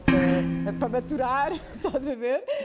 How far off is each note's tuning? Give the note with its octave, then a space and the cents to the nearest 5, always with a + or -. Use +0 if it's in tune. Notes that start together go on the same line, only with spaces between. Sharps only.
E3 +35 C4 +0